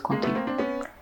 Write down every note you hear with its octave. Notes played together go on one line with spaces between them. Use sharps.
G#3 A#3
A3 B3
A#3 C4
C4 D4
B3 C#4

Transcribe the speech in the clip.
contigo?